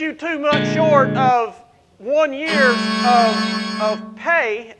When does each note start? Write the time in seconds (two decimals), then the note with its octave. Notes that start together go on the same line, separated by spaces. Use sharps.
0.52 A#2 D3 G#3
2.47 G3 A3 C#6 G#6